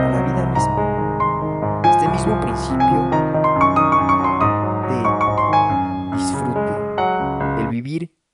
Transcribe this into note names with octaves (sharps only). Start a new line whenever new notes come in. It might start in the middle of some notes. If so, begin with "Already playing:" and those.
Already playing: C2 C3 A#4 C5 D#5
F#3
C2
G#2 A#5
G#3
D#3
D#3 C6
D#3
G#2
F3 G#5
C2
F3
C2
C3
G#5
F3
D#3 A#5
D#3
C6
F#2 C#6
D#3 D#6
C#6
F#2
C#6
F#3 C6
G#2 D#6
F#3
F#3
G#2 C#6
C#6
G#2
C6
D#3 G#5
F#2
F#2
F#2
C#3
G#3
G#3
F#3 F#5
C#2
C#2